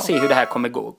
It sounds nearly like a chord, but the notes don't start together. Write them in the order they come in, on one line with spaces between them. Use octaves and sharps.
E5 F6 C#6